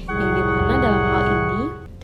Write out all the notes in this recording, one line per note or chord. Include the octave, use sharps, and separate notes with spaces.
C2 A2 C3 G#4 F#5 C#6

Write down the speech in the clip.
yang di mana dalam hal ini